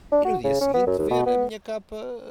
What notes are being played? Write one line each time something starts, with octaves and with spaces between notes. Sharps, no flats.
D4
F#4
C#3
C#4
B3
F#2
D#2
B2
B3